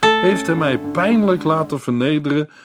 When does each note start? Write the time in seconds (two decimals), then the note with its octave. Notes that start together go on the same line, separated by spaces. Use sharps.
0.02 A3 A4
0.30 C#4
0.57 D3
0.84 D3
1.11 G#3
1.38 D4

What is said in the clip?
heeft hij mij pijnlijk laten vernederen